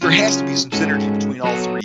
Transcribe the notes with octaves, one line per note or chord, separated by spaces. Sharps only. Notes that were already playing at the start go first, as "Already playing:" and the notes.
C#3 F#3 C#4 F4
G#2 G#3 C#4 F#4 A4
F#3 B3 F#4 A4 C#5